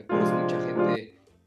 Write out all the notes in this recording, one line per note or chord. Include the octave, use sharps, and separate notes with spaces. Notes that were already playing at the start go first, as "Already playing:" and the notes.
C3 F3 G#3 D4 F4
C3 F3 G#3 D4 F4